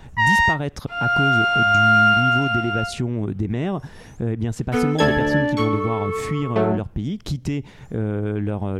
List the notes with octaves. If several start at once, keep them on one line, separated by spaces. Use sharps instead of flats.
A#5
F5 F6
B3 A4
D2 D4 A4 D5 G#6
A4 C#6
F#3 A3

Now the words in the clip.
disparaître à cause euh, du niveau d'élévation euh, des mers, eh bien c'est pas seulement des personnes qui vont devoir fuir leur pays, quitter leur,